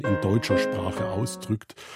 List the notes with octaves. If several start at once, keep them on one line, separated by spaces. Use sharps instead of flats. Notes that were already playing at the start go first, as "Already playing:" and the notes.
D#3 C5
G#3 C4 C5
F#3 C#5